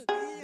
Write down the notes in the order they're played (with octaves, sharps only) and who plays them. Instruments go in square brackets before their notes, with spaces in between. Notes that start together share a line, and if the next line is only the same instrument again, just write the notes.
[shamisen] G#4